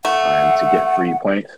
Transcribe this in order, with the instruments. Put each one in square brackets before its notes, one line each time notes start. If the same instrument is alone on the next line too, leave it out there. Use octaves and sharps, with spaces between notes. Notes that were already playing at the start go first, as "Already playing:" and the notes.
[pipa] A3 [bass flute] F#5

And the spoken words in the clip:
and to get three points.